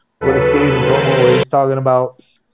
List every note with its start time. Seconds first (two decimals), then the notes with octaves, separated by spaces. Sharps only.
0.21 D#2 C#3 F#3 A4 B4
0.85 A#4 C5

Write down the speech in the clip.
with a scathing promo where he's talking about